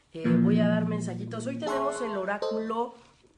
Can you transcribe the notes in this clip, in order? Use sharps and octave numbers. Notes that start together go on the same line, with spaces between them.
A#2 E3 F3 A#3
G#4 E5 A5 C6 C#6 F#6
A4 C5 D#5